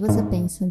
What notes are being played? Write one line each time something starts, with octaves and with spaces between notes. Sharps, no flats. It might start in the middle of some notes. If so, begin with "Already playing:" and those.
G#2